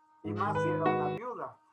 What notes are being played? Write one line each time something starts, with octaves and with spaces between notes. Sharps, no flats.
G#2
D#3
B4
D#4
G#3 F#4